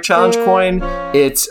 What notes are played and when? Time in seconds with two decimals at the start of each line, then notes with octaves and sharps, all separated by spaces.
0.16 A#3
0.81 F3 C#4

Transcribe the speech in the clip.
challenge coin, it's